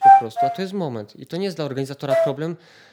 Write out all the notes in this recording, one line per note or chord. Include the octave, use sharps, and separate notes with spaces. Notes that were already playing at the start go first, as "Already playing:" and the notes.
G5
F5
E5